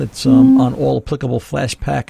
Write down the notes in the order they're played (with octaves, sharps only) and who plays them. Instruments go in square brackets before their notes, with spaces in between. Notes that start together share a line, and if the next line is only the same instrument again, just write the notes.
[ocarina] C4